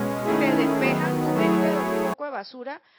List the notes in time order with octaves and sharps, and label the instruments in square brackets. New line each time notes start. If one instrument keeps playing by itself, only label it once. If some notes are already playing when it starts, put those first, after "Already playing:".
Already playing: [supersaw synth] B2 G#3 C#4
D#3 A3 C#4 E4 G#4
D#3 F#3 B3
F#3 A3 E4 G#4 C#5